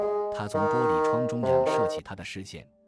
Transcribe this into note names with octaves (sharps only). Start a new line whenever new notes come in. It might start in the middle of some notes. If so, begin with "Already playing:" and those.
Already playing: G#3
D#3
C3
D#3